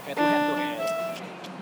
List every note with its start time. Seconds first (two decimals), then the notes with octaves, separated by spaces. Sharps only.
0.17 D4
0.79 E5